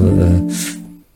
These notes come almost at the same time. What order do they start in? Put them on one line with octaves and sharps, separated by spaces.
A3 F3 D4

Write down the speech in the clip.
e,